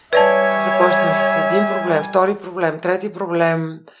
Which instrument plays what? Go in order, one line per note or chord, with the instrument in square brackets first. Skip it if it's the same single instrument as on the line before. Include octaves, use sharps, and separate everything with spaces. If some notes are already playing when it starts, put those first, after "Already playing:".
[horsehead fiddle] G3 G#5 [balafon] B4 D5 A5 [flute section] C#5 [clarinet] E5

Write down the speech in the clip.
Започна с един проблем, втори проблем, трети проблем.